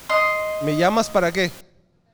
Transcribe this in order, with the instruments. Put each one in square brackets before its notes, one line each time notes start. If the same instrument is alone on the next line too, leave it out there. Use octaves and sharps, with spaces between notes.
[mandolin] D#5 C6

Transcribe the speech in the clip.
¿Me llamas para qué?